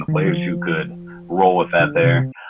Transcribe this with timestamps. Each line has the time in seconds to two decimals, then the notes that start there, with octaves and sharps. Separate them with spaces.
0.08 D#3
0.25 F3
1.80 D3
2.03 C3